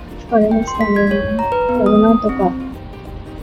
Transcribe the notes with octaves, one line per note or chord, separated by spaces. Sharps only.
G5
C6
B6
G#6
C#5
A#5
B4
B3
D#6
C4